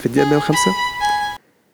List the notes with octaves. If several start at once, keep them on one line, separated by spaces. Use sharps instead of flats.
G#4
B5
G#5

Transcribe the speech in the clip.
في الدقيقة 105